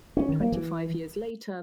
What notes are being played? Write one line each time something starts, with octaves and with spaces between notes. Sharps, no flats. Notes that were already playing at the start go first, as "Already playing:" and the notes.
C#4
D#3
A#3
E3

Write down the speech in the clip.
25 years later,